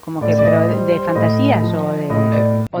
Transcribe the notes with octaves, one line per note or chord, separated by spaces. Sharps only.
A2 D5
D5
D#5
G3 C5
C5
A2 D#5
F3
A2 D#5
D5